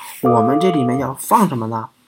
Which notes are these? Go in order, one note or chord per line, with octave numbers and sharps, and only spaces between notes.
A4 F5 D6 D#6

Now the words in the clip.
我们这里面要放什么呢？